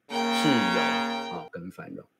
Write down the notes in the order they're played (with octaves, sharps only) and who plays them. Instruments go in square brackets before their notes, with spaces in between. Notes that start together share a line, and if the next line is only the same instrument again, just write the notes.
[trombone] C#3 [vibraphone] A#3 [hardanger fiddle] A#4 G5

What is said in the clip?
自由啊跟繁荣。